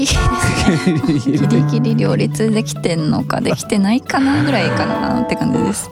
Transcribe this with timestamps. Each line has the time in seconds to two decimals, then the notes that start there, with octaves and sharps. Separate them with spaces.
0.15 F4 F#4 A4 F#5
1.38 D3 G#3
4.56 G3 B4 D5 G6
4.69 A3 C#4 D#4
4.89 E5 A5
5.54 E4 A#4 A5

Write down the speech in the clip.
ですねギリギリ両立できてんのかできてないかなぐらいかなって感じです。